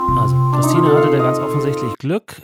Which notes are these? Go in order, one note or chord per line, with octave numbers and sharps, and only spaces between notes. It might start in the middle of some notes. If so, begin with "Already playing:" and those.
Already playing: C4 F4
C3
D4
D#4
F4
A4
F5
D#5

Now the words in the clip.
Also, Christine hatte da ganz offensichtlich Glück.